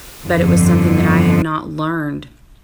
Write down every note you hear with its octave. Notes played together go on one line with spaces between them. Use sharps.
G1 F2 D3 F3